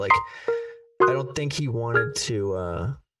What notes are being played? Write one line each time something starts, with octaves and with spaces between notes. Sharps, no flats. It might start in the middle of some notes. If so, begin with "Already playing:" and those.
A#5 C6 D#6 B6 C7
A#4
F#4 A#4 C6 D#6 F#6
G#4 F6 G#6